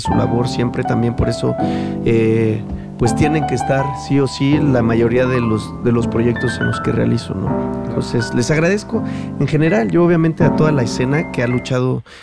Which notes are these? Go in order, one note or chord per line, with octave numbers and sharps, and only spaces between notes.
A5
D2 C3 F#3 G5
F#5
E5
E5
G1 G2 E3 G3 B3 F#5
D2 D3 A3 C4 G5
F#5
F#5
G5
B5
E1 E2 C3 E3 B3
C6
D6
C6
F#1 E2 B2 A3
A6
G6
F#6
E6
C2 B2 G3
F#6
G2 D3 A3 C4
B6
C2 C3 F#3 A3
C7
B6
C7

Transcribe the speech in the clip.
su labor siempre, también por eso eh, pues tienen que estar sí o sí la mayoría de los, de los proyectos en los que realizo, ¿no? Entonces, les agradezco en general, yo obviamente a toda la escena que ha luchado